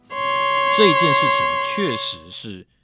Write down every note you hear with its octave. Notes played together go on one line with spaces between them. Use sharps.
C#5 C6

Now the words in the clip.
这一件事情确实是